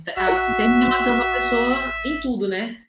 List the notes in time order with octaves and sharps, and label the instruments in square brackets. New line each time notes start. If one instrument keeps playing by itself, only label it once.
[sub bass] A1 [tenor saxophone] F#4 [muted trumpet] E5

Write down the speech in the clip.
Termina matando a pessoa em tudo, né?